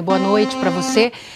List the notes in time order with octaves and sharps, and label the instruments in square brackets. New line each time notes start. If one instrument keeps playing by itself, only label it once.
[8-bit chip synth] C4